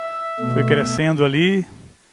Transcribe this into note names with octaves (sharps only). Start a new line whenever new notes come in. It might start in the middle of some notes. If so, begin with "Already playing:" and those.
Already playing: E5
B2 A3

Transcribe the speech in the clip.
foi crescendo ali.